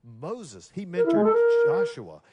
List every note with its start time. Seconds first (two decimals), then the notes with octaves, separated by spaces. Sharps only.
0.97 A#4
1.06 E4
1.15 G#3
1.24 A4
1.33 A#4